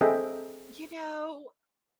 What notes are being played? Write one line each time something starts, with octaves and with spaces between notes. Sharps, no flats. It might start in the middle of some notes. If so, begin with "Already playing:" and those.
C4 G#4 A4 D#5 E5 G5